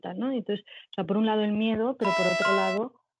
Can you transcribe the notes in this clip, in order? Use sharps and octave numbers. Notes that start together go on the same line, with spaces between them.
E5 B5
C6 F6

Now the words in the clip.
tal, ¿no? Entonces, o por un lado el miedo, pero por otro lado